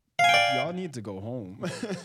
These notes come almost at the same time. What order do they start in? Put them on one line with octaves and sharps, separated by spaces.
F5 G#5 G5 D5